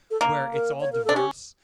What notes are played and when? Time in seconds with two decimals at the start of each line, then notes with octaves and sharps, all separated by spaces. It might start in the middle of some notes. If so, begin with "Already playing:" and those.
0.11 A4
0.21 A#3
0.53 A#4
0.80 C#5
0.92 A#4
1.05 D4 A4
1.16 C#4 G4